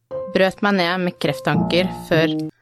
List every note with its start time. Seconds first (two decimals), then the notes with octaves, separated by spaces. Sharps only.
0.11 C5
1.23 C5
1.54 A#1
2.13 D#3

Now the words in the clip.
brøt meg ned med krefttanker før